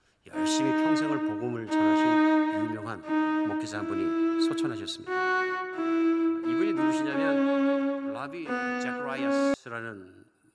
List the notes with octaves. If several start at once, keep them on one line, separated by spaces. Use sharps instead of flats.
D#4
D#4
D#4
E4
F#4
E4
E4
D#4
C#4
B3
C#4